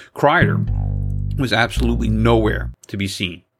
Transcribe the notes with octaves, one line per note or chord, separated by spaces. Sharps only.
A2 D#3 G3
G1
A#1